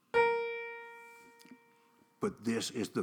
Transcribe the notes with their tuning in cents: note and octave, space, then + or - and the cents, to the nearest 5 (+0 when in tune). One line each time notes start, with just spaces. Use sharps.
A#4 +0